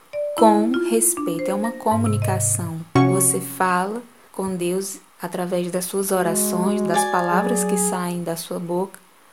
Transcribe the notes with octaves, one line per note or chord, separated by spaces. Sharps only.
D5
E4
F4
D4
C5
A#6
G#2
C3
D#5
C3 F3 C#4 F#4 C#5 C#6
G#3 F#4
D5 G#5
F#3 G#4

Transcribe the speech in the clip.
com respeito, é uma comunicação. Você fala com Deus através das suas orações, das palavras que saem da sua boca,